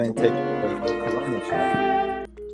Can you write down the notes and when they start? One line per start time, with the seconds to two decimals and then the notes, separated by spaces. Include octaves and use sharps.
0.17 C#3 A#3 B3 D4 F4 C#5
0.82 D4 A4 A#4 D#5
1.50 F2 G4 E5 A6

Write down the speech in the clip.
ain't taking the corona shot. dude.